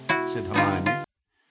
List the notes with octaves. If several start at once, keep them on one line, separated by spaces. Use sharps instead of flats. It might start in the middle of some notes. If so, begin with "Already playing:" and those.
Already playing: C3 A3
E4 F#4
D3 G3 B3 D#4 F4
F4